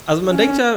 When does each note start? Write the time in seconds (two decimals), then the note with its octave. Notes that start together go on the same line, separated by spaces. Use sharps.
0.29 C#4